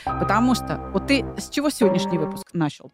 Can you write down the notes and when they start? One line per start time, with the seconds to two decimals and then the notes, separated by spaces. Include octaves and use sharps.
0.07 C2 G5 D#6
1.82 G3 C#5 A#5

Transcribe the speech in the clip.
потому что вот ты с чего сегодняшний выпуск начал?